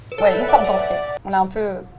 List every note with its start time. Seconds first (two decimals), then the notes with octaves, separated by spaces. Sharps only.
0.12 B4
0.18 A4 C#5
0.27 D5
0.33 B4 E5
0.41 G#5
0.48 D5 F#5
0.64 E5
0.79 F#5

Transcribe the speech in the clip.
ouais, une porte d'entrée. On l'a un peu euh,